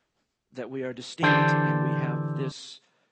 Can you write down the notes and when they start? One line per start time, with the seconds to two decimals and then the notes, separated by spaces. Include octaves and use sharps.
1.22 D3 E3 D4 G4 A4 C5